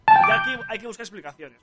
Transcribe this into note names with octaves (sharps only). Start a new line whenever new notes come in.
A5
G5
D6
G6